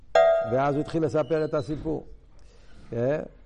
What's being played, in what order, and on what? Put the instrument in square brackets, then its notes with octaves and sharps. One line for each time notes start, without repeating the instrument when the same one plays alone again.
[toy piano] B4 D5 E5 F#5 D#6